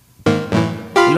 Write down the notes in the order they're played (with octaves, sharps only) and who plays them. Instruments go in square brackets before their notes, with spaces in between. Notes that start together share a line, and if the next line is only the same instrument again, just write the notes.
[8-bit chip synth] G#2 D#3 A#3
F#2 A2 E3
[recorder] F4 [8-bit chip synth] G4 F5 B5